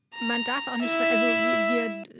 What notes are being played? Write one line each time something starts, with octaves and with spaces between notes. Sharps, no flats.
A#5
E4 E5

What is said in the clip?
man darf auch nicht, also wir, wir